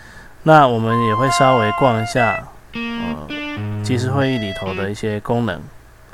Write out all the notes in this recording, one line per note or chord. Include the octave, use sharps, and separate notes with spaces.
C6
F5
E5
A#3
D4
G#2
E5
F#3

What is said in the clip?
那我们也会稍微逛一下，呃，即时会议里头的一些功能。